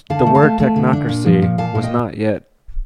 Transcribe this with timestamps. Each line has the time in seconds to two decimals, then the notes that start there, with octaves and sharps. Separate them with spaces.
0.10 D3 F5 A5
0.26 A3
0.35 F5 A5
0.43 A3
0.60 A3
0.76 D3
0.93 D4
1.09 A#2
1.26 F3
1.42 A#2
1.58 A#2 F5 A5
1.75 A#2
1.83 D#5 G5